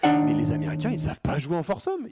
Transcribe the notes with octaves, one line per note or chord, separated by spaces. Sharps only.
D#2 D4 D#4 F#5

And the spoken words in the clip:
Mais les Américains, ils savent pas jouer en foursome.